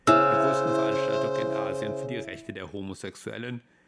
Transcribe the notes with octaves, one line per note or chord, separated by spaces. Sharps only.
C#3 E4 C5 E6